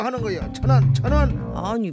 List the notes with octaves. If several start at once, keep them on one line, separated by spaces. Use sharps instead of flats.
A#1
C4
C3
A1
C2
A#1